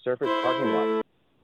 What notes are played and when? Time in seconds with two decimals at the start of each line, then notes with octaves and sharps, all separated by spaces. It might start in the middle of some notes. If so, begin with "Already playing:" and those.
0.24 E4 C5
0.62 A3 E4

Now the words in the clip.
surface parking lots.